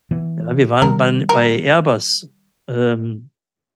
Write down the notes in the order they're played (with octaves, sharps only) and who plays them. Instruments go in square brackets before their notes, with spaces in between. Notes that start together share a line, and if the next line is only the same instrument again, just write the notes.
[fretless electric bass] E3 B3
[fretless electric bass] D#3 G3 B3 [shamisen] A#4
[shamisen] A#4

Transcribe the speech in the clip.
Ja, wir waren bei, bei Airbus. Ähm,